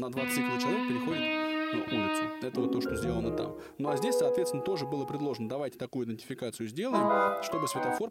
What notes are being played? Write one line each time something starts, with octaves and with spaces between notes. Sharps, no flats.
B3
D#4
D#4
A3 C4 C#4 F#4 G4 B4
D2 A4 A#4 C5 F6
C#2 E3 F4 F#4 F5
D#4 F4 G#4 A#4 C#5 D#5
B3 G#4
G#3 E4
G3 B4 F5 D#6
E5
C#5 C6
B3 D#4 F#5 G5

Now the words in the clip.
на два цикла человек переходит э, улицу. Это вот то, что сделано там. Ну, а здесь, соответственно, тоже было предложено, давайте такую идентификацию сделаем, чтобы светофор